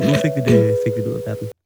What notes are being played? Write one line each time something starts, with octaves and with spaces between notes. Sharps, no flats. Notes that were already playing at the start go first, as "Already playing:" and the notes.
Already playing: B4 E5
C#5
G#4
B4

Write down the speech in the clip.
nu fik, vi det, fik vi det ud af verden.